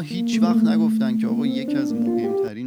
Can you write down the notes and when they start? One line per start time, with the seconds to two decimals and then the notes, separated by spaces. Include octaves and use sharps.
0.11 A#3
0.33 A3
0.44 A#3
0.54 A3
1.23 A#3
1.46 C4
1.68 D4
1.90 A#3
2.07 F4
2.24 G4